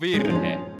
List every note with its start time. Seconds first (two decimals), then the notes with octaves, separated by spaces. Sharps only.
0.14 G#3
0.19 C#4
0.24 D#4
0.30 F3
0.35 C#4